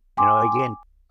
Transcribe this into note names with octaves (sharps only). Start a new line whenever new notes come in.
G5 G#5 C6 D6